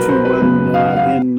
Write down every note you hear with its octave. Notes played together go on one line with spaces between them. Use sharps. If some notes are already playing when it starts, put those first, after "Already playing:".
Already playing: C2 B2 F#3 A#4 B4
C5
B4
F#2 C#3 F#3 B3
F5
F#5
F5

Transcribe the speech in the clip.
to when uh, in